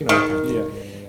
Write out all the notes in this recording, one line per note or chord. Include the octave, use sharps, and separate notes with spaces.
D#3